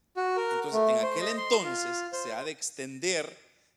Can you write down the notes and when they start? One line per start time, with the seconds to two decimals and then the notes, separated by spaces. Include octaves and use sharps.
0.17 F#4
0.37 A#4
0.73 A3
1.03 C5
1.21 D#5
1.37 C6
1.64 F4
2.13 C5